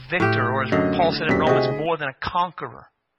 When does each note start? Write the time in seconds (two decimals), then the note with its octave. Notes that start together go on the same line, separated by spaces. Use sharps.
0.20 A2 G4
0.72 F#2 D3 D#5
1.29 D#1 F#2 G3 B6
1.47 C3 F#4 G#4 D#5